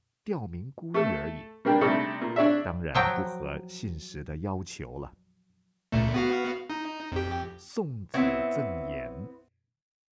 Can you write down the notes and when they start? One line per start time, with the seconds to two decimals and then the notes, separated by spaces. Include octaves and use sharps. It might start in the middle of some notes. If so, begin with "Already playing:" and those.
0.94 A3 A4
1.65 G3 A#3 D4 G4
1.81 C3 G3 A3 D4 D#4 A4
2.21 A#2
2.36 D4 C#5 D5 E5
2.94 F3 F#3 G5
5.92 C#2 A#2 A3
6.14 B3 F#4 F5
6.70 D#4
7.12 F2 G4
8.14 B3 C4 E4 C#5 E5